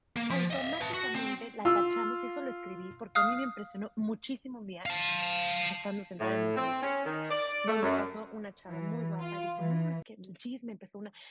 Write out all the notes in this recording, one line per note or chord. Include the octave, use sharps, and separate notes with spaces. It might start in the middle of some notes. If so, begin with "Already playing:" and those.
A#3
F3
D#5 E5
B4 A5
F#4
C4
F4 E6
F5 D#6 F6
F5 A5
A2
C4
C#4
D#3
D5
A3
F#2
E3
F4
E3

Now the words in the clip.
automáticamente la tachamos, y eso lo escribí porque a mí me impresionó muchísimo un día, estando sentada en un club, donde pasó una chava muy guapa y dijo, no, es que el chisme empezó una,